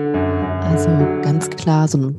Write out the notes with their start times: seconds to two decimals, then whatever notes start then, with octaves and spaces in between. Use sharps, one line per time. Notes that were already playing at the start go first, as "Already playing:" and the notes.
Already playing: D3
0.14 F#2
0.42 F#2
0.70 D3
1.00 F#3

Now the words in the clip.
Also ganz klar, so